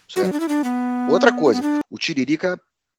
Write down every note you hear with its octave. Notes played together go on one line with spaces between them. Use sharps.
F#4
F#3
D4
E4
D4
B3
D4
B3
D4